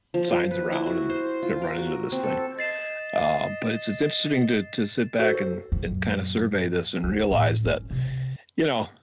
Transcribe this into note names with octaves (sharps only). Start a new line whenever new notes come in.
F3
F3
B4
E4
F#4
C5
F4
A#4
F#4
C4
A4
D#5 A6 C7 E7
F#4 A4 C5
F#2 A#2
D2
A2
C#4
C3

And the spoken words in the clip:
signs around and have run into this thing. Uh, but it's it's interesting to to sit back and and kind of survey this and realize that, you know,